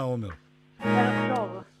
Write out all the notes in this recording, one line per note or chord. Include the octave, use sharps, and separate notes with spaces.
A#2 G#3 D#4 A#4 C#5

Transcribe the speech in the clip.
עומר. ערב טוב.